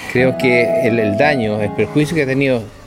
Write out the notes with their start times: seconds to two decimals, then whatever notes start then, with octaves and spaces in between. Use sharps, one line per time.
0.17 E3 B3 D#5 F#5
0.41 E5 G#5
0.64 D#5 F#5
0.76 D#5
0.87 C#5 E5
1.22 D#5 F#5
1.58 D#3 G#3 C#4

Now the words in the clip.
Creo que el, el daño, el perjuicio que ha tenido